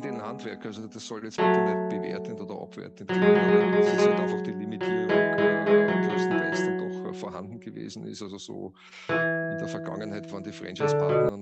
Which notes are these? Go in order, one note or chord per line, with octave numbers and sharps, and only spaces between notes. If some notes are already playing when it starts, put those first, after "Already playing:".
Already playing: G#3 B3
F#3 A3
F#3
G#3
F#3
G#3
F#3
G#3
F#3
G#3
F#3
F#3
E3 G#3
E3 G#3
E3 G#3
F#3
F#3
E3
F#3
E3
D3
B2